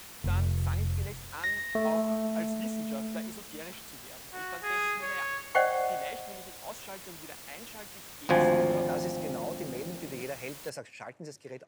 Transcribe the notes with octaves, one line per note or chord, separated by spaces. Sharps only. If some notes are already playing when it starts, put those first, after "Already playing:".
F1
A#6
A3
F#4
G#4
C#5
C5 D5 D#5 F#5 G5 C#6
G#1 D2 F3 G#5